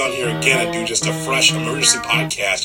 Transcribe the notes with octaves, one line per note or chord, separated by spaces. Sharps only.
C#5
D#2
E3
D#3
D#3
A#3
D#3